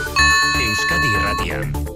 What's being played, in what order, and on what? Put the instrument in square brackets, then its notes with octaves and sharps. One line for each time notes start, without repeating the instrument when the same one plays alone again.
[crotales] C#6 A6